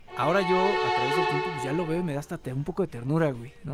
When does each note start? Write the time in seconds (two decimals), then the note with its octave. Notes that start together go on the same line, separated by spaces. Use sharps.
0.12 F#4 A4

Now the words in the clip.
Ahora yo, a través del tiempo, pues ya lo veo y me da hasta un poco de ternura, güey, ¿no?